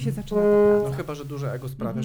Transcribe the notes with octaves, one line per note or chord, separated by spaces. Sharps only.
G#3